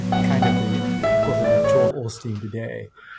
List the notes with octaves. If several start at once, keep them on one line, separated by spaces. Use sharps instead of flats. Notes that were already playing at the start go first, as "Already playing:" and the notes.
Already playing: A2 F#3 B3
F#5
F#5
A2 E3 G#3 E5
E5
D5
C#5